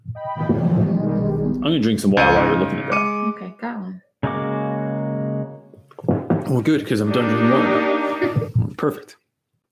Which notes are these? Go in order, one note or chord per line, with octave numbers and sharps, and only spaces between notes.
D#5 G5 B5
F#2 C3 F3 C4
A#1 B2 D#3 G3 G#3
C#2 F5 D#7
G#2 C#3
G#3 D6 C#7 D#7
C#3 G#3 A#3 F#4 D6
A#3 D4 D#4 G4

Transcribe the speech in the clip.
Mm, mm, mm. I'm gonna drink some water while you're looking at that. Okay, got one. Well, good because I'm done drinking water now. Perfect.